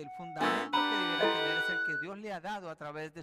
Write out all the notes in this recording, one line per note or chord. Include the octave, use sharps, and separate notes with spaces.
F#5
A#2 A3 B3 D4 C#6 E6
D4 G4 B4 F#5 A#5 B5
E4 A4 D#5 C6
F#6